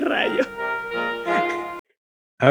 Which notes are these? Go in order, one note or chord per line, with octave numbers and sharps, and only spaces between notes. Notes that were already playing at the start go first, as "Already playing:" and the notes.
G2 D3 F3 A#4
C3 G3 A#4
A#2 F3 G#3 A#4
G#2 F3 G#3 F4